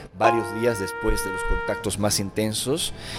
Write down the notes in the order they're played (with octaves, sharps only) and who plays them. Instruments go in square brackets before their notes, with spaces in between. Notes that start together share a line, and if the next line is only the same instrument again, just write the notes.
[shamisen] F4 G#5 [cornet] A#4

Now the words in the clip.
varios días después de los contactos más intensos.